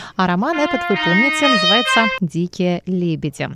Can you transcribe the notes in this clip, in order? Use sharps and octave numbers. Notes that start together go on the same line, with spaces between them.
F4
D#4
D#5
C5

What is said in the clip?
А роман этот, вы помните, называется «Дикие лебеди».